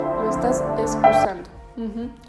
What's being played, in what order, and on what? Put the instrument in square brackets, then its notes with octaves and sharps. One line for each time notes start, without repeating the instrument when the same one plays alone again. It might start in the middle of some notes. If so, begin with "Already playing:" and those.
Already playing: [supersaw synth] D3 F3 C4 E4 [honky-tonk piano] C5 E5
[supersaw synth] G2 D3 A3 D4
[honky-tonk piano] E5 G5